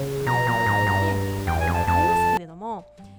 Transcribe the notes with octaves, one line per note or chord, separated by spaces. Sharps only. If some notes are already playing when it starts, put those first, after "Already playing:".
Already playing: C#3
B2 A#5
A#2
G#2
G2
E2 G5
G#5
F2
A5
F2 A5